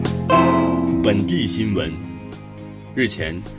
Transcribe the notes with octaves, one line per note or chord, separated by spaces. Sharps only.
F2 E4 C5